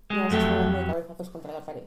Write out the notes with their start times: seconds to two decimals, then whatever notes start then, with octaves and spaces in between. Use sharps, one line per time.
0.10 G#3
0.30 F2 F#3 A3 G4